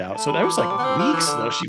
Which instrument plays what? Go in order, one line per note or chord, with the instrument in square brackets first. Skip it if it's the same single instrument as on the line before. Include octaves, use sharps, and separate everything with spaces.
[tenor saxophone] A3 [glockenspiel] A5
[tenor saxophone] G3 [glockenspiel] B5
[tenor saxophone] E3 [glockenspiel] D6
[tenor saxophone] F3 [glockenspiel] C6
[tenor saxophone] G3 [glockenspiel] D6
[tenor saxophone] B3
[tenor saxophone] C4 [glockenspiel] E6
[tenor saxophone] F3
E3
[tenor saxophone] D3 [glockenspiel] E6
[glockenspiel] F6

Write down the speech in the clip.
out. So that was like weeks though. She